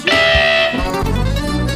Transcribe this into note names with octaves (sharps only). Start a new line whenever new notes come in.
D5 E5